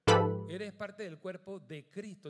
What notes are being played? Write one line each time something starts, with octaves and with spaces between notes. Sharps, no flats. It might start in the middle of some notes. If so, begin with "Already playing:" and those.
G#2 F3 G4 A4 B4 B5